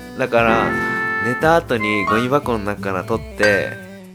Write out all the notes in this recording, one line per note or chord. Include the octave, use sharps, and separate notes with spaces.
A2 C3 F3 C#4
A4
C6
D#5 C#6 F6 F#6
G6